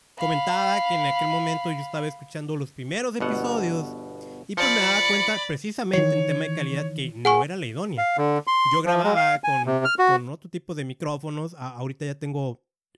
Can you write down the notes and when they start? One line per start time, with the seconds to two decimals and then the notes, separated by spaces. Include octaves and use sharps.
0.18 F5 B5
3.20 G1 B2 F#5
4.57 F3 D5 B5 C#7
5.93 D#3 E3 C#5 C7
7.25 G#4 F#5 G#5 C#6
7.98 F5
8.18 D3
8.47 C6
8.85 F3
9.04 G#3
9.16 F5
9.44 G#5
9.66 C3
9.85 F6
9.99 F#4